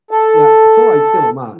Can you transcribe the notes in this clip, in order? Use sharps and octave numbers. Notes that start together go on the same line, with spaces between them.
A4